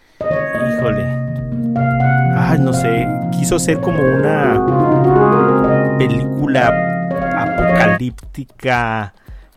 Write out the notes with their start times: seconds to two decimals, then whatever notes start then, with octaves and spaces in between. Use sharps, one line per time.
0.21 D#5
0.30 D#3 C#5
0.55 A#3 D#5
0.79 C3 D#5
1.04 C3
1.28 D#3
1.52 A#3
1.76 C3 F5
2.00 C3 F#5
2.25 F3
2.49 C4
2.73 A#2 F5
2.97 D#4
3.22 F3
3.46 C4
3.70 A#2 C#5
3.83 C#5
3.94 D#4 C5
4.07 A#4
4.19 G#3 G#4
4.44 C4 F#4
4.67 C#3 F4
4.80 D#4
4.91 C#3 F4
5.04 F#4
5.16 G#3 G#4
5.32 A#4
5.40 C4
5.48 A#4
5.64 C#3 D#5
5.89 C#3
6.13 C4
6.37 D#4
6.55 F5
6.61 F3 D#5
6.86 F3
7.10 C4 C#5
7.22 F5
7.34 D#4
7.46 F5
7.58 F3 D#5
7.69 C#5
7.79 F3 D#5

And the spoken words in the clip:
Híjole. Ah, no sé. Quiso ser como una película apocalíptica